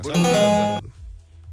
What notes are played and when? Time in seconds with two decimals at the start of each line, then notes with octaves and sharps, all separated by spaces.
0.14 F3
0.24 B3
0.34 G#3